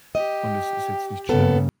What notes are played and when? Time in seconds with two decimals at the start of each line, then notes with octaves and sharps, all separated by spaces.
0.15 G4 D#5
1.29 G2 C#3 A#3 B3 A4